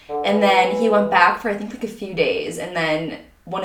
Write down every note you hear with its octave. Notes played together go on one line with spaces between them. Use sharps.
D3
E3